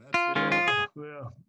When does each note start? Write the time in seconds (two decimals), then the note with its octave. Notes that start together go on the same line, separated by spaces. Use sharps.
0.14 F4
0.35 D#3 G#3 C#4 F4
0.52 F4
0.68 G#4